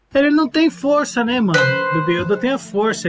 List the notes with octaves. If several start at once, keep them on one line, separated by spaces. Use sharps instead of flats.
B4 C5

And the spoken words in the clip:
Ele não tem força, né, mano? O Bebê Yoda tem a força.